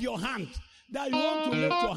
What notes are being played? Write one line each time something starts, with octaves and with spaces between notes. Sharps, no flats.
D#4
D#3
F4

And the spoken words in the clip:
your hand, that you want to lift your